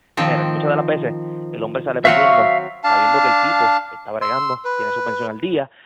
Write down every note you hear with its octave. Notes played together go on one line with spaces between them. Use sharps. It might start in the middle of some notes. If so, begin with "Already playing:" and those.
D#3 F3 C4
F#3 C4 F#4 E5 F5 C#6
D4 F5 A5
C6 E6
B4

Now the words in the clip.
general, muchas de las veces el hombre sale perdiendo sabiendo que el tipo está bregando, tiene su pensión al día,